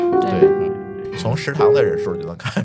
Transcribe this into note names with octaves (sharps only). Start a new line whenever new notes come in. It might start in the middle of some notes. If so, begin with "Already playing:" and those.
Already playing: F4
F#4
G4
G#4